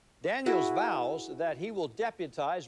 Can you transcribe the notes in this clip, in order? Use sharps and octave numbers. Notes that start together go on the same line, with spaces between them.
E4 F#4 G#4 B4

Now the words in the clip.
Daniels vows that he will deputize